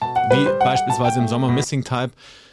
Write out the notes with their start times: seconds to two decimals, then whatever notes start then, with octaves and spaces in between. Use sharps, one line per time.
0.02 B2 A5
0.16 F#5
0.31 G3 B4
0.46 C5
0.60 G3 F#5
0.75 F#5
0.89 B2 A5
1.04 G5
1.20 A3
1.49 B2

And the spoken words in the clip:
wie beispielsweise im Sommer Missing Type